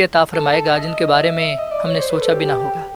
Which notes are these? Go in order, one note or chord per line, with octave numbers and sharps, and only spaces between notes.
A4
E5
D#5
E5
D#5
D5
C#5
C5
B4
A4
G4
G4